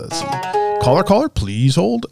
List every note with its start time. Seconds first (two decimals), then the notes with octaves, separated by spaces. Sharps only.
0.11 E3
0.22 C#4
0.32 F#3
0.43 F#3
0.54 G#3